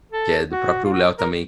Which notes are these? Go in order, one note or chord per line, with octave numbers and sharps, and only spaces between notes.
A4
F#4
F4
F#4
A#4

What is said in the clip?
que é do próprio Léo também,